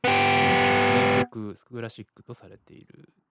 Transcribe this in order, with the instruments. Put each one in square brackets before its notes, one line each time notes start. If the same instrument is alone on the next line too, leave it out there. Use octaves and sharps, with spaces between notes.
[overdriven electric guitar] B3 G4